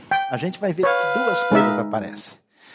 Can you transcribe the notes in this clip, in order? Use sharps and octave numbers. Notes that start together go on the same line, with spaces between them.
G5
B4 C#5 F5
G#3 D#4 E5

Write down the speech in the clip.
a gente vai ver que duas coisas aparecem.